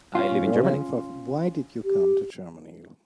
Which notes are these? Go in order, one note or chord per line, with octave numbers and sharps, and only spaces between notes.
C#4 F4
G4